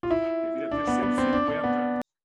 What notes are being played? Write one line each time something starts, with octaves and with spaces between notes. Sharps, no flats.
F4
E4
D4
B3
B3
C4
D4
D4
B3